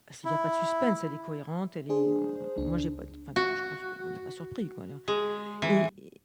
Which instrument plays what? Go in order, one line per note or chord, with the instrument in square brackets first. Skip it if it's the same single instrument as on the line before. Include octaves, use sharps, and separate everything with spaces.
[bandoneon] E4
[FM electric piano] D4 G#4 C5
C#2 D4
[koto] F#4
G#3
E3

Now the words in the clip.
il n'y a pas de suspense, elle est cohérente, elle est, moi, j'ai pas, enfin, je pense qu'on n'est pas surpris, quoi. Et,